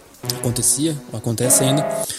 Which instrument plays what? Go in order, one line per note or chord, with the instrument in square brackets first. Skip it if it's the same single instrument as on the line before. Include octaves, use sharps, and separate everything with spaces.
[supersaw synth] B2
[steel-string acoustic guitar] D#3 E5 F5 [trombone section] F3 G3 G#3 [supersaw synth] C#4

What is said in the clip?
acontecia, ou acontece ainda,